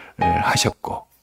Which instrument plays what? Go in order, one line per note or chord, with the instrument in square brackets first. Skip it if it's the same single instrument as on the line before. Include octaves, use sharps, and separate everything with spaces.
[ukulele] D#5 G#5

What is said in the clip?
하셨고,